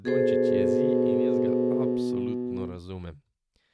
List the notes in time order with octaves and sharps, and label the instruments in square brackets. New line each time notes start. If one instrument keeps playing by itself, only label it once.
[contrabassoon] B2 [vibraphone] G#4 A4 C5